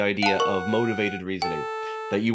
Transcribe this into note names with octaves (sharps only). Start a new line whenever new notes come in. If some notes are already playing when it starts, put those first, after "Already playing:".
F5 F#5 A5
A#4 C#6
A4 G5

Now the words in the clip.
idea of motivated reasoning that you